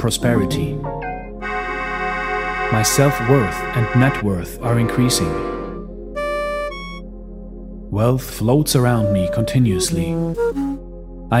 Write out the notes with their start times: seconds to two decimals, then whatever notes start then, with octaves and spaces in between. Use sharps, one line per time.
0.21 F3 B3 E4
0.34 D#2 A2 C4 G4 C5 C6
0.50 A2 D3 D#3 C4 D4 G#4
0.84 A#4 C#5 F5 A5 A#5
1.02 F#5 G6 C7 D#7
1.41 F#4 G#4 C5 F#5
4.62 E2 G2 E3 A#3 F4 D5
6.16 D5
6.71 C#6
8.98 D5
9.65 F#4
9.88 E3
10.36 A#4
10.54 C#4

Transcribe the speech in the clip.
prosperity. My self worth and net worth are increasing. Wealth floats around me continuously. I